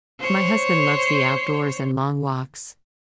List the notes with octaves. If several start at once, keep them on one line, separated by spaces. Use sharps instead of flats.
C5 C#5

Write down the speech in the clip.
My husband loves the outdoors and long walks.